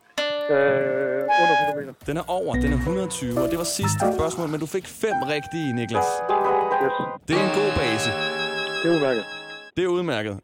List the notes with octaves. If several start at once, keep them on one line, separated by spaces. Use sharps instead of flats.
D4
G#5
B1 B3 A#6
B4
E4 D5 E5
G#2 D#3 A#5 E6 A6
A3 F#4 D5 D#5 F5 G5
F#4
G5
G#4 B4 D5 F#5
G3 G#3 G4 G#4
B4 D#5 F#5 A#5
B4 C5 G5 A#5
D#3 G#3 C#4 D#4 G4 C#5 E6 G#6